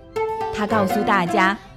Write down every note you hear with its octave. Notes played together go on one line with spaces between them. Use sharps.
A4
G4
D#2 G#2 F3
G3 B3 F4
E4 F4